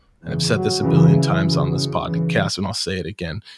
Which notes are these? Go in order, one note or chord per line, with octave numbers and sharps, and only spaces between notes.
E2 C#3
F#3
E2 C#3 E3
E3
F#2 C#3
C#3
E2 C#3 E3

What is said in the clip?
and i've said this a billion times on this podcast and i'll say it again